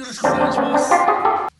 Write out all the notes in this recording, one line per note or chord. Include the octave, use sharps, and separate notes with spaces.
F2 D3 G3 C4 D4
C4 D4
B3 C#4
C4 D4
F4 G4
F#4 G#4
G4 A4